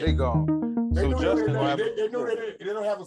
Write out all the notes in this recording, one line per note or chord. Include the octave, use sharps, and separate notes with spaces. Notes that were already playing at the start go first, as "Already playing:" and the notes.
D#2
D#2
D#3
D#4
A#3
A#3
D#2
D#2
D#4
D#4
C3
D#4